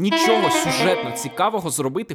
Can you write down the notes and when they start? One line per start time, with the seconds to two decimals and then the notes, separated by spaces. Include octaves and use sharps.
0.11 E4
0.24 F#4
0.30 F4
0.42 E4
0.54 D#4
0.66 C4
0.80 A#3